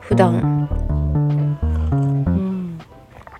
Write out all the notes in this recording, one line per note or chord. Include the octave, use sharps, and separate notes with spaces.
A#2
D3
D#1
D2
D3
D#2
C#3
F2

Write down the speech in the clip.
普段。うん。